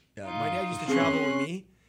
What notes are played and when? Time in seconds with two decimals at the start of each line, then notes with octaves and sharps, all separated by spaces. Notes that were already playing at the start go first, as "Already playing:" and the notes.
0.24 D#4 F4
0.88 C4 C#4 G#4 C6 F#6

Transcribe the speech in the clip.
Yeah, My dad used to sure. travel with me,